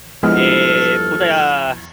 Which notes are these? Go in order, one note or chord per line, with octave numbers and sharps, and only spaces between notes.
A#1 G2 F3 G#3 B3 E4 A4 F6